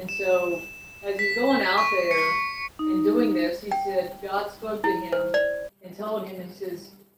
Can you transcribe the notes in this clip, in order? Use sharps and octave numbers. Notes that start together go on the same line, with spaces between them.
E7
B6
C#6
C#7
D#4
G5
E4
C5
D5